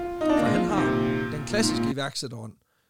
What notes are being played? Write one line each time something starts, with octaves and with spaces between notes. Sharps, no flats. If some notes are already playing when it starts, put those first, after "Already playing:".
Already playing: F4
D#4
D4
A#3
G#3
F4
D#3
C3
A#2
A#2
G#2
A#2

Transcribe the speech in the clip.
For han har den klassiske iværksætterånd,